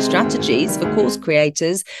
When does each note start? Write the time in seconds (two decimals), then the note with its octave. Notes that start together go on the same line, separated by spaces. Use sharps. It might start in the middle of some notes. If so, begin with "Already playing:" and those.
Already playing: C3 G#3 C4
0.09 D#3
0.24 D2
0.39 D2
0.53 C3
0.68 D#3 G3
0.83 D2 G#3
0.98 G#3 C4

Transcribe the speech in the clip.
strategies for course creators